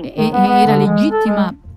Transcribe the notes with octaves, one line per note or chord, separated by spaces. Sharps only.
D#3
B3
B3
D3
G#3
A4
G#3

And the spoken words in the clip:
è, era legittima